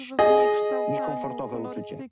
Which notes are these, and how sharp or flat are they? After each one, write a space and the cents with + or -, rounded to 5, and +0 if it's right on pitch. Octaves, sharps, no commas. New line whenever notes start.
G#4 +10 D#5 +0